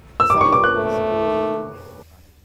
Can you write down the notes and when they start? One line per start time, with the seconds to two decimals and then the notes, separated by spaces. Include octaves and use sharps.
0.20 E6
0.30 G3 D6
0.41 C#6
0.53 D6
0.64 F#6
0.76 A3